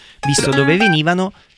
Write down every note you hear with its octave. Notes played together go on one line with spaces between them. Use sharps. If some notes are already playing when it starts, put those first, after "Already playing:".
G#5
A#3
C#4
G5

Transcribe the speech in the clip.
visto dove venivano,